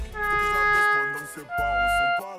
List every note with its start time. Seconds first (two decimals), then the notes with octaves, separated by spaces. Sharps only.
0.16 G#4
1.51 F5